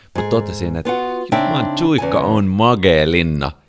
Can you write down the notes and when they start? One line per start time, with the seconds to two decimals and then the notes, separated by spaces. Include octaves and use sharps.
0.15 G#2 G#4
0.85 B3 F4 F#4 F#5
1.32 C#3 C4 D4 D#4 E5 G5
1.98 E2 C#3 G#5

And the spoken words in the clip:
Mä totesin, että Juman tuikka on magee linna.